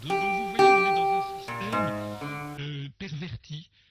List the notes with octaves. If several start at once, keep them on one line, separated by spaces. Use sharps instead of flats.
G4
G4
A#2
G#2
D3